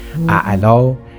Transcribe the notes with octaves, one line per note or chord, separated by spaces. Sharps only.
D3
E3
G3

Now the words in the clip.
اعلا